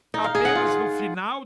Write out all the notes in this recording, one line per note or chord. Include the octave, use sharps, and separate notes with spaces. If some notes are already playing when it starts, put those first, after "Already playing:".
D#4
F5
G#4
F#5
F4